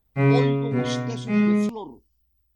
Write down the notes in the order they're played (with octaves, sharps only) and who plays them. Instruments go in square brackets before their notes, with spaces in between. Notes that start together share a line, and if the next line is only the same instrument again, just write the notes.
[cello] C#3
B2
G#3